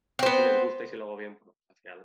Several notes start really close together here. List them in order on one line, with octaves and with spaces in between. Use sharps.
C4 C5 B3